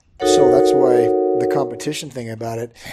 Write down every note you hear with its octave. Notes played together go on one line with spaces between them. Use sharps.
D#4 F#4 A4 A#4 C#5 F#5